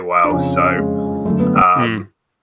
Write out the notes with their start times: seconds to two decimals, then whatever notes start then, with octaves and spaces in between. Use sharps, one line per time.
0.24 D4
0.30 F2 C#3 C#4
0.78 G#3
1.25 F#2 D3 A3
1.39 B3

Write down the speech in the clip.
well. So, um,